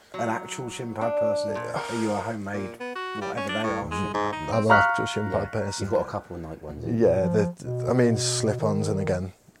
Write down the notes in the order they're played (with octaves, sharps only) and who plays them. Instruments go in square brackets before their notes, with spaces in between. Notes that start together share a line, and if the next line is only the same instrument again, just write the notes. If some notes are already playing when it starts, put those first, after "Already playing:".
[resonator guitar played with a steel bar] F#3
D4
A#2
A#4
[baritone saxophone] A#2
B3
F#4
G3
C#4
D4
A2
G#3
G#2
D#4
C4
[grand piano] F5 A#5 C#6 F6 F#6 B6
[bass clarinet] A#2
F3
B2
D#3